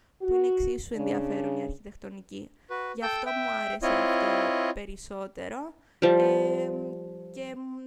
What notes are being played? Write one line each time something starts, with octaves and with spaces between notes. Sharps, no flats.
F#4
C#3 D4
F#4 B4
A4 G5 E6 G6
E5 G5
C4 E4 F4 C#5 D#5
F3 G3